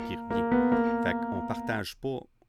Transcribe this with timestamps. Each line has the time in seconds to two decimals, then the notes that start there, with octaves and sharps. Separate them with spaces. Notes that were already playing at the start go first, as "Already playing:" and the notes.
Already playing: A#3
0.30 A#3
0.52 B3
0.72 A#3